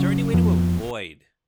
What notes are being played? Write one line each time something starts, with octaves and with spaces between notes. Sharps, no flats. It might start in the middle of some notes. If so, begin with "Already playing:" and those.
Already playing: C#3 F#3 C#4
F2 F3 B3